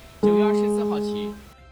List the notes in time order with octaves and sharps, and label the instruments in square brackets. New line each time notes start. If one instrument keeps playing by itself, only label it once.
[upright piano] G#3